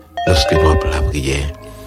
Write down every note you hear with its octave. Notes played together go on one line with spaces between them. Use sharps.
F5
C#5
G5
D5
G4